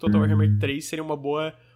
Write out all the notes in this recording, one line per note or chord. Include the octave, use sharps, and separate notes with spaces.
G#2